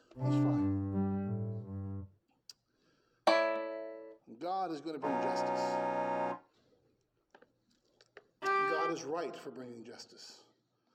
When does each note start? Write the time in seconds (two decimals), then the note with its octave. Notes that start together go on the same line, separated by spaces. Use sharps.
0.17 C3 D4
0.59 G2
0.93 G3
1.25 A2
1.66 G2
3.27 A3 E4 C#5 D5
5.02 B2 F#3 C#4 D#4 F4
8.42 G4